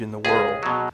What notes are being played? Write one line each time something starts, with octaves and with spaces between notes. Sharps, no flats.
C#2 G#4
B2 F#3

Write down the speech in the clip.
in the world,